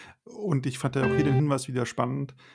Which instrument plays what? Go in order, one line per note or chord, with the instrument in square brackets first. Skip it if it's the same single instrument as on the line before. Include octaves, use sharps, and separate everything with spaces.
[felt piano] F1 G6 E7 [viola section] G4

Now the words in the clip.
Und ich fand ja auch hier den Hinweis wieder spannend.